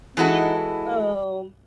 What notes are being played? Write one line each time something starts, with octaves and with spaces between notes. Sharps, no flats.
E3 G#3 E4 F#4 A4